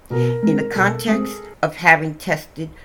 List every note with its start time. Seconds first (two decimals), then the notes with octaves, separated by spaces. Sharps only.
0.10 B2 A#4
0.43 G#3 C4 A#4
0.75 B2 A4
1.07 G#3 C4 G#4